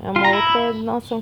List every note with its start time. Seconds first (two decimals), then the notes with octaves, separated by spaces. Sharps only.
0.16 F4
0.25 A#5
0.33 E4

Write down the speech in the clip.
É uma outra noção